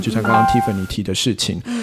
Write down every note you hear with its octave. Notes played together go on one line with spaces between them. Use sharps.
G5 C6 F6